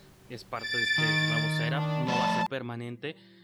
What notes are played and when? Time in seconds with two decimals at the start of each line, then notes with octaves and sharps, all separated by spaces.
0.61 A6 D7
0.98 D#3
1.74 D4
2.08 F3 A3 D5 A5